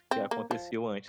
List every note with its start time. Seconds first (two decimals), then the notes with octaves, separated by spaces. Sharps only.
0.11 C4
0.31 A#3
0.51 F3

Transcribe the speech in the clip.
que aconteciam antes.